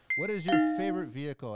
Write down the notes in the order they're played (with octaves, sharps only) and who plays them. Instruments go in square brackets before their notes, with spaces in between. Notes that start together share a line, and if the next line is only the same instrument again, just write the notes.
[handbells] C7
D#4 F5